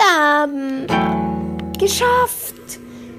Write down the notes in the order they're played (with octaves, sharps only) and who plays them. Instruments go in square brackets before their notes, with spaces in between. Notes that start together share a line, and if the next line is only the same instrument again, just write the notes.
[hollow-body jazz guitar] E2 E3 F#3 A3 G5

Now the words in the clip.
haben. Geschafft!